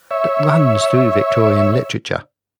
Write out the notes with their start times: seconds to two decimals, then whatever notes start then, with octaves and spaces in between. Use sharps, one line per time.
0.11 C#5 E5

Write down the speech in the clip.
that runs through Victorian literature.